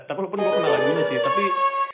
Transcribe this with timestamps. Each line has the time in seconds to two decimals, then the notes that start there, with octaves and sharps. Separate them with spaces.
0.38 G#4 D#5
0.52 B4
0.66 A4 D5
0.77 G#4
0.86 B4
0.96 A#4 D5
1.24 C#5
1.53 C#5